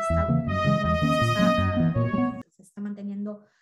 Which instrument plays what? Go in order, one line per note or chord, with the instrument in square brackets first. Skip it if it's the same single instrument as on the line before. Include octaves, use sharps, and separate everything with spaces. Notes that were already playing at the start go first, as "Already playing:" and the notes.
Already playing: [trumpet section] E5
[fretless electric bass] E2
C#3 E3 A#3
[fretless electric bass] F#2 [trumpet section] D#5
[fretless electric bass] C#3 E3 G#3
[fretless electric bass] E2 [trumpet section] D#5
[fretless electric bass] D#3 A#3 C#4
A#2
F#3 A#3 C#4
F#2
E3 B3
[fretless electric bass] A#2 [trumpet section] C#5
[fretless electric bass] G#3
B3